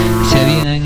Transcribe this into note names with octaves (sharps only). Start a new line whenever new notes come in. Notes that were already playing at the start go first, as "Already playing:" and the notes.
Already playing: A2 F3
E4